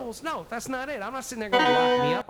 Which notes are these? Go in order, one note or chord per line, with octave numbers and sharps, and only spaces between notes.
B3
D#4
B3